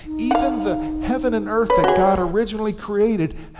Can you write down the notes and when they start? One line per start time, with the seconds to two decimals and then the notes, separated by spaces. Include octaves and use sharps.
0.05 D#4
0.31 F5 F#5
1.70 B4 C#5
1.84 F#4 G#4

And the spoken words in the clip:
Even the heaven and earth that God originally created